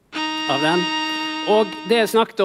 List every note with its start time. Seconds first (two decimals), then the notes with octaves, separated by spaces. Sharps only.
0.13 D#4 A#5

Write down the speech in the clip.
av den. Og det jeg snakket